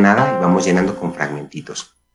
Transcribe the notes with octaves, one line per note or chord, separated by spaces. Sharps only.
C4